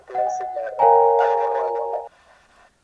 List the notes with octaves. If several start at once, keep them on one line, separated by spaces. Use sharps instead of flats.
D#5 F#5
A#4 C#5 F5 G5 G#5 A#5